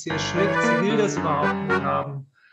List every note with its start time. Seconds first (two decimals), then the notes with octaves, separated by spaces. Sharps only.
0.10 G1
0.37 E3 D5
0.45 C#5
0.53 B4 D5
0.64 A#3
0.90 D3
1.17 F#2
1.42 G3 G4 B4
1.69 F#2 F#4 A#4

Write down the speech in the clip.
Sie erschrickt, sie will das überhaupt nicht haben.